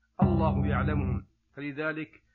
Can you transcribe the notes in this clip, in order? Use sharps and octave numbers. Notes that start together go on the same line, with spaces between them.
C#2 F#2 C3 G3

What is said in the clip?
الله يعلمهم فلذلك